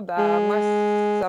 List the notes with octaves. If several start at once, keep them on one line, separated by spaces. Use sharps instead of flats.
G#3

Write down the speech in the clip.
bah moi ça